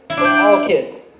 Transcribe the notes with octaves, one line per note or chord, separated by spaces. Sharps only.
E4
D4
G5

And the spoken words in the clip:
for all kids.